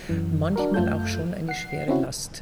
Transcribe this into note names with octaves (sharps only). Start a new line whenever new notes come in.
F#2 E3
D4 F#4 A#4
F#2 A3 F4 A4 G6
F#5 C7
C4 C#4 E4 F#4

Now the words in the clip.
manchmal auch schon eine schwere Last.